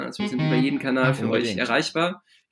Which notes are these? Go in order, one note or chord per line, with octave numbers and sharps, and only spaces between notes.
G#3
D#3
C#3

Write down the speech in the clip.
Also wir sind über jeden Kanal für Unbedingt. euch erreichbar.